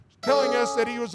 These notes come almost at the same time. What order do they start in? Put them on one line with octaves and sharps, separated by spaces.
E5 A4 D5 C#4 G#4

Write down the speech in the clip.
telling us that he was